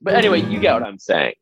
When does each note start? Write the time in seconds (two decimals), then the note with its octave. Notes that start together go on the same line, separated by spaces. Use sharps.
0.09 D3 E3 F#3 G3 G4 G#4
0.25 G#3 B3 D#4 F4 G#4
0.36 A#2 E3
0.53 F2 D#4
0.69 A#3 B3